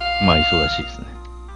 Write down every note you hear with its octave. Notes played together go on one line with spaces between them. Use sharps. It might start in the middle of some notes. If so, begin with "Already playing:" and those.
F5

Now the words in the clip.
まあ、忙しいですね。